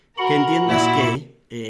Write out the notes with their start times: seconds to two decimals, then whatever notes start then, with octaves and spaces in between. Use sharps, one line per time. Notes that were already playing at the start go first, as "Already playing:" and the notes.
0.18 F#4 A#4 F#5 B5
0.66 A#2 E4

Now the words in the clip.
que entiendas que